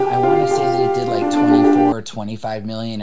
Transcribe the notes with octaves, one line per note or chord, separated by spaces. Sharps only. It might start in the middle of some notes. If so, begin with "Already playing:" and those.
Already playing: G4
F4
G4
F4
D4
D4
G4
G4